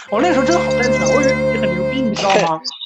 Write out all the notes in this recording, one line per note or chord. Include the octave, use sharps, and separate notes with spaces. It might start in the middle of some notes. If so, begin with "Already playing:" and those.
D2 C5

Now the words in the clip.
我那个时候真的好单纯啊，我以为自己很牛逼，你知道吗？